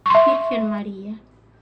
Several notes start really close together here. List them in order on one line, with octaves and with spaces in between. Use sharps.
C#6 C6 E5